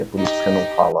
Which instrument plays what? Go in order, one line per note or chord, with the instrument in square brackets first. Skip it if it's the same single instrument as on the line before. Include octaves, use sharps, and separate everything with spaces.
[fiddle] D#4 G4